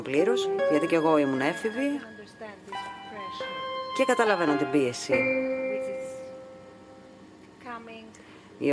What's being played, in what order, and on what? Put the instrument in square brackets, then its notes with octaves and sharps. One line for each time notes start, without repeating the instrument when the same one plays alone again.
[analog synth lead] G4
[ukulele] C#5 [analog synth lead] G#6
[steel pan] G5 B5
[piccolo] C6
[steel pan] C5
G#5
G4 F5
[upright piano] C4 C7 D7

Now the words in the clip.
πλήρως, γιατί και εγώ ήμουν έφηβη και καταλαβαίνω την πίεση η